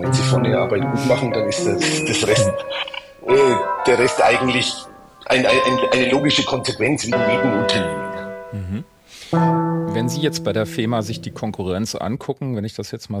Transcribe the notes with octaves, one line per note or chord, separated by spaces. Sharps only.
C3
B2
C#7
C#3
C7
C#5
F3
D#3
D#7
C#5
G3 B4 E5 E6
B4 C5
F5 F#5 A5
A#4 D#5 E5 A#5
C#5 G5
C4 D5
C5
G3 B4 E5
E3 A5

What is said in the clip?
Wenn Sie vorne Ihre Arbeit gut machen, dann ist das, das Rest, äh, der Rest eigentlich ein, ein, eine logische Konsequenz wie in jedem Unternehmen. Mhm. Wenn Sie jetzt bei der FEMA sich die Konkurrenz angucken, wenn ich das jetzt mal